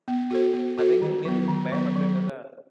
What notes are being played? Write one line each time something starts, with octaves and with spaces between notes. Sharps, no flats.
B3
F#4 A4 C5
B3
F#4 A4 C5
D#3
F#3 B3
D#3
F#3 B3
F#3